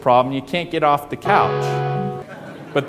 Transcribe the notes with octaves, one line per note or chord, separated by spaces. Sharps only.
C#2 F#4 G#4 B4